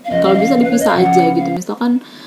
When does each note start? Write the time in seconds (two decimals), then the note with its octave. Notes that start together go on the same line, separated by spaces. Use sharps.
0.05 F5
0.10 D#2 C#3 F3 B3 D#5
0.24 F5
0.34 D#5
0.38 F5
0.64 B4
0.71 C#5
0.80 D#5
0.87 F5
0.95 C#3 F3 B3 F#5
1.38 F5